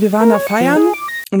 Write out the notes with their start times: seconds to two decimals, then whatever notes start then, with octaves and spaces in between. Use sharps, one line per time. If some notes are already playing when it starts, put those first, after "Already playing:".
0.20 A#4
0.34 C#5
0.47 C#7
0.61 F3
0.76 G#4
0.93 D6
1.08 A#6